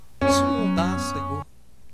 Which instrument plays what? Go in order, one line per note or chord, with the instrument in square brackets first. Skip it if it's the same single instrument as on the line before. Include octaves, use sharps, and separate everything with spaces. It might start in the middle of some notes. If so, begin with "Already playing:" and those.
[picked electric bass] F#2 [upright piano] C#4
[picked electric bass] B3
F#3
F#2
B3
F#2